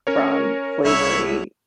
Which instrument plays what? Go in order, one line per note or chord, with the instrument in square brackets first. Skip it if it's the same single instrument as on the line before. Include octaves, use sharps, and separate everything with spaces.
[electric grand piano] C#4 A#4 C#5
[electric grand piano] C2 [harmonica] E4 C#5 E5